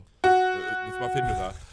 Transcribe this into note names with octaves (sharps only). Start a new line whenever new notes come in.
F#4